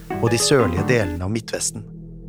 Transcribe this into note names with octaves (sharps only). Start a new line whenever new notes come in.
G2 E4 F#4
B4 D5 G#5
G#4 D5
B3 C4 F4 G4 G#4
D3 D#3 F#3 G#3 A3 D4
D4 G#4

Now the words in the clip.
og de sørlige delene av Midtvesten.